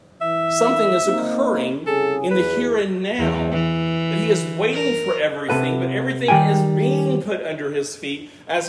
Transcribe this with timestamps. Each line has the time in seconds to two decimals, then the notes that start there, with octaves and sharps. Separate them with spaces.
0.21 E3 E5
1.05 A#3 C4 D#4
1.87 C2 C#3 G#4 A4
2.31 E2 B4
3.19 E2
3.52 E3
4.72 A#4
5.49 C3 A4 B4 F#5
6.28 D#3 G3 G4 G5 G#5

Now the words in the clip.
Something is occurring in the here and now that he is waiting for everything, but everything is being put under his feet as